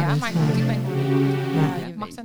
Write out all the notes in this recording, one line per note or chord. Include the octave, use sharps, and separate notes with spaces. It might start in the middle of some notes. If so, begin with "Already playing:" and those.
C3 F3 A3 D4
C#3 F#4 G4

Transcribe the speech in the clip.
ja, maar goed, ik ben gewoon even hard op aan ja, je, Mag weet, dat